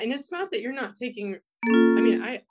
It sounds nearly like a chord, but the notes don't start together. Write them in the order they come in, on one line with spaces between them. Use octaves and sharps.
A#3 A4 C#4 F4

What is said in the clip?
and it's not that you're not taking i mean i